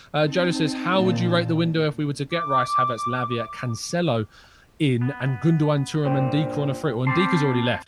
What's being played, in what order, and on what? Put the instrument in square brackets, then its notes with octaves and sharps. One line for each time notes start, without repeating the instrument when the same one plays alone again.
[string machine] C4 D#4 A5
[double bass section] A#2
[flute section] D6
[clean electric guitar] B3
[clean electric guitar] G2 A#2 [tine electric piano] C5 G5
[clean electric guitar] G3 C4 C6 [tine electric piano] A5 D6 A6